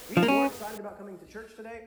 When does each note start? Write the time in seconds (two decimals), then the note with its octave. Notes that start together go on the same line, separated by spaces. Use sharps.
0.17 F3
0.23 A#3
0.28 C#4